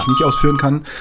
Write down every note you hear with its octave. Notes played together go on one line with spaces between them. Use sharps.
C#6
D#6
F#7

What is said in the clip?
ich nicht ausführen kann.